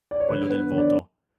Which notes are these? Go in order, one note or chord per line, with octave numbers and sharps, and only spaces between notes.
D5
C#5
D3 B4
B3 B4
D3 C#5
D5